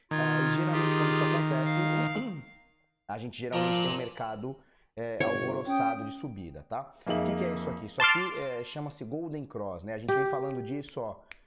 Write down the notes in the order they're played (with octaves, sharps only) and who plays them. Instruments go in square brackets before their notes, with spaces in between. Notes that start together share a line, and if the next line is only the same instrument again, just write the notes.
[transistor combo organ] D#3 [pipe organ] F4 G#6
[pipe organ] F4 G4 G#4
F5
[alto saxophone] F3 [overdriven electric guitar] A#4 D5
[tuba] G1 [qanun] C#5
[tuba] C#4 [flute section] G5 D#6
[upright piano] F2 A#3 D#4 G#4 E5 F#7
[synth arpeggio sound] A5 C6 D6 F6
[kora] G4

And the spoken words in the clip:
Uh, e geralmente, quando isso acontece, a gente geralmente tem um mercado é, alvoroçado de subida, tá? O que, que é isso aqui? Isso aqui é, chama-se Golden Cross, né? A gente vem falando disso, ó,